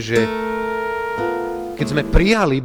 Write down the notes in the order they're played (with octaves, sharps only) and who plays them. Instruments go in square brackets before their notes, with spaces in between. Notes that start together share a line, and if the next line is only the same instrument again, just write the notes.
[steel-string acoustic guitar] A3 [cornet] A#4
[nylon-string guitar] B3 F4 A5
D#2 G#3 E4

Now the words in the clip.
že keď sme prijali